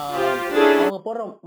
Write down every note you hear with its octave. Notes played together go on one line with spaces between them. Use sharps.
F4 G4 C5
C#4 D4 E4 G#4 A4